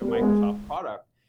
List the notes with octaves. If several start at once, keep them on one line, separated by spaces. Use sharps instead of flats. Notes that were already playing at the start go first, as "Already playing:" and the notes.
G3
A#4
B3
G#3